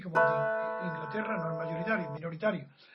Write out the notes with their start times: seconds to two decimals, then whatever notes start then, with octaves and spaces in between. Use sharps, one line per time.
0.15 A3 B4